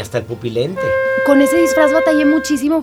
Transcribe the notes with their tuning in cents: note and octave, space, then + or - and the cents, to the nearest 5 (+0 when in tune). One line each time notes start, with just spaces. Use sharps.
C5 +20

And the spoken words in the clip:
hasta el pupilente. Con ese disfraz batallé muchísimo